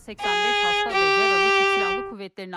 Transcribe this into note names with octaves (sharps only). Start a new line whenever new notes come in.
G#4
G4